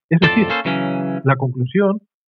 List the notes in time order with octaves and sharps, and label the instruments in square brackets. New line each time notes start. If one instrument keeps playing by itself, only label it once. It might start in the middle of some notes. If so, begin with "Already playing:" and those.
[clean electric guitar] F2 A2 A4 C5 D5 A5
A#3 C#4 A4 C5
C#3 E3 F#3 C#4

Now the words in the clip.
Es decir, la conclusión